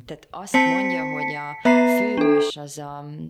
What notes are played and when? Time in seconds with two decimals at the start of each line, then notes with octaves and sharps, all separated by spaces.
0.54 C4 A5 B6 C#7
1.65 B3 E5 A#5 C7
2.17 D4 A4